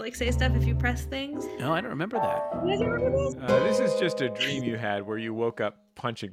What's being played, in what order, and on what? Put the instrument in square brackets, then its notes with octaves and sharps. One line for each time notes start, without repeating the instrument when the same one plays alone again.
[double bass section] D2 C3
[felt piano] C4 D#4 E4 F#4 G#4
A#6
D5 E5 G5 A5 C#6
B1 E2 D#5 E5
E1 A#2 B4 D5 D#5 C#7
D#2 C3 G4
[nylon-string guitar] G#3 B4 C5